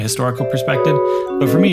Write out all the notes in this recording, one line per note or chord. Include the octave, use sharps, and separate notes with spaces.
G4
G4 C5 D5 E5
F#4 G#4 B4 C#5 B5 D#6
C#4 F#4 F#5
G3 C4 C#4 A4 B4 D#5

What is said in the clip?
historical perspective. But for me,